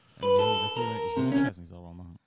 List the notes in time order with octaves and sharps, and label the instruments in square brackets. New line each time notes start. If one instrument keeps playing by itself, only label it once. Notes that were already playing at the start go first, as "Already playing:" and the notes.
[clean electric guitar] B4
A4
A#4
C3
C#4